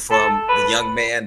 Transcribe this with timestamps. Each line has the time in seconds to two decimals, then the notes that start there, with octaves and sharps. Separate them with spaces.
0.11 A4
0.49 B4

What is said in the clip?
from the young man